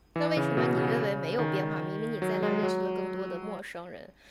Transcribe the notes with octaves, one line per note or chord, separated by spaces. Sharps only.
E3
C#3
B2
C#3
D#3
F#3
G#3
F#3